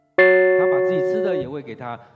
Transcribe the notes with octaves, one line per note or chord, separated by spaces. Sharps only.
F#4 C#5 A6 C7